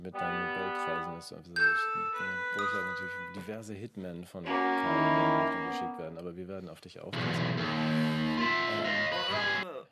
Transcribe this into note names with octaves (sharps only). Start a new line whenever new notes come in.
G3 B3
A4 G6
B4
D#6
A#3 C#4 F#4
D#3 E4
B3
B1 E2
D#2
F4 E5
D#5 F5
B4
G2 G#4